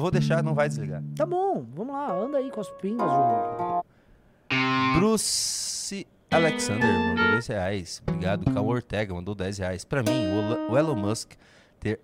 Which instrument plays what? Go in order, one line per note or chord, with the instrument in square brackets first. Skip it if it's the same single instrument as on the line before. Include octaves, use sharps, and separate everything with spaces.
[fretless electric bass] D3 A3
[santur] C#5
B3 D#4 F4 G#4
A#4
F3 F5
[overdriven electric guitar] C3
[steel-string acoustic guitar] G#3 A#4 [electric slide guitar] B3
[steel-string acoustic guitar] A3 A#3 G#4 [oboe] A5
[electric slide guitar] A4 [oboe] A#4
[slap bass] E3 F#3
C3 C4
[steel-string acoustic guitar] D#4